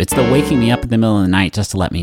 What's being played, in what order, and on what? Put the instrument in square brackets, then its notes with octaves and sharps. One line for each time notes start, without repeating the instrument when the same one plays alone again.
[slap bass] C#2 [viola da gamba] F#3 C4 C#5 [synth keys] D4 A4 [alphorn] A#4
[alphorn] F#3 [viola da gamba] C#5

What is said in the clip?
It's the waking me up in the middle of the night just to let me